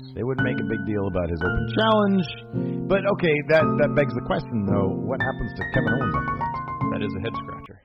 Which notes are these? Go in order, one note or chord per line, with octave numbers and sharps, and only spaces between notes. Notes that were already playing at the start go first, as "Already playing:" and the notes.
Already playing: C3
C#3 A3 F#6
F#6
A#2 A3 F6
C3 F3 A#3
C3 F#3 A3 D#6
C3 F3 A#3
A6
A#6
C3 D#3 A#3 A6
F#6
D#6
C#6
C#6
A#5
C6
C6
C#3 A3 C6
C#6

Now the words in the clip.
They wouldn't make a big deal about his open challenge. But okay, that that begs the question though, what happens to Kevin Owens after that? That is a head scratcher.